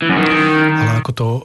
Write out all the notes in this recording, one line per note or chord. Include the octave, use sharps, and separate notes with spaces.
E3
F#2
D#3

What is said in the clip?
ale ako, to,